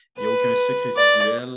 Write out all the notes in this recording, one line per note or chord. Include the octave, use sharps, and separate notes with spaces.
B4
D5